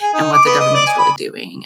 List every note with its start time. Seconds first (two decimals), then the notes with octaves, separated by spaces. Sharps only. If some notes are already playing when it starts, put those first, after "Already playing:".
0.01 G#4
0.14 D#4
0.32 D6
0.45 B3
0.59 D#5
0.74 D5
0.87 G#5
0.98 B5